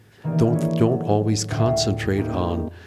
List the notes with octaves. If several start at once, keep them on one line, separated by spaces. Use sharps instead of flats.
D#3 E3 A#3 D#4 G4 D5
D4 E4 G#4 C#5
F#3 A4
D2 A2 F#4 E5 G5 C7
G#3 A#3 C#4 D#4 E4 G4